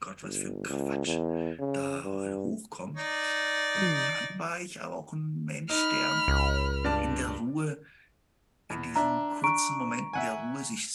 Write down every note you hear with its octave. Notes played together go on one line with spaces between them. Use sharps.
G1
C#2
E2
C#3
G2
D#4 D5
D#4 B5 F6
C#2
G2 D5 A5
E2
D4 E5 A#5
A#5 C#6 D7
E5 F#5 G#5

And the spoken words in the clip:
Gott, was für ein Quatsch da hochkommt. Und mhm. dann war ich aber auch ein Mensch, der in der Ruhe in diesen kurzen Momenten der Ruhe sich